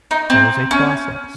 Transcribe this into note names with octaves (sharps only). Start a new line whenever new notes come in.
D#4
C4
C#4